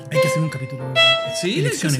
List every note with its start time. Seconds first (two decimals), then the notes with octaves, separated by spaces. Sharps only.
0.15 C5
0.96 E5